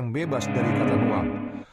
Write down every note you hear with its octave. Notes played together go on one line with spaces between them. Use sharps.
G#2 C#3 G#3 B3 D4